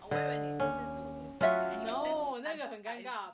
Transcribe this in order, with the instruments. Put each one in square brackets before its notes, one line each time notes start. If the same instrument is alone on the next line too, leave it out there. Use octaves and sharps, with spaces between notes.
[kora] D3 D#5
[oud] D#2 [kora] C#4
[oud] F#3 E5 [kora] C#4 F4 F#4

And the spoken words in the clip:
哦，我以为你是四十五度自拍。No， 那个很尴尬。